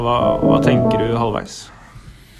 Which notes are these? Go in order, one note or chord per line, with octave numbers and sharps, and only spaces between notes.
G#2 E5
D#3 G#3 C#4
B2
A3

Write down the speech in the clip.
Hva, hva, tenker du halvveis?